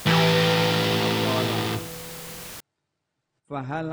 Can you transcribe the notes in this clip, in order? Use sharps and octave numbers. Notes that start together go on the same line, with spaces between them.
A2 E3 G4